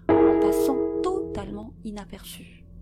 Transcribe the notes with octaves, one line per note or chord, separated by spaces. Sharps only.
E4 G#4 A#4